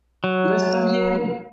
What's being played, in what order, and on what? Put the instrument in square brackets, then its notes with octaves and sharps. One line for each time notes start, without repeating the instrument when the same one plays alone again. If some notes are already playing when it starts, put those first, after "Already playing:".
[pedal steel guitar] F#3